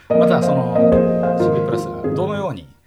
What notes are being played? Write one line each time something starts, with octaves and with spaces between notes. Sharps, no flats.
A#2 F3 A#4 D#5
C5 F5
A#2 F3 A#4 D#5
G#4 C5
G#4
C5 F5
G#2 D#3 F4 A#4
F4
G#2 D#3 G#4